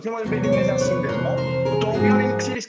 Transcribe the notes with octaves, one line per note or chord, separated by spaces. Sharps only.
E2 C3 D#3 F#3
C#5
C5 D5
B4 C#5
F2 C3 E3 A#4 C5
A#4 C5
G#4 A#4
G#2 F3 A#3 F#4 G#4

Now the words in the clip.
θέμα είναι μπαίνεις μέσα ένα σύνδεσμο, τον οποίο δεν ξέρεις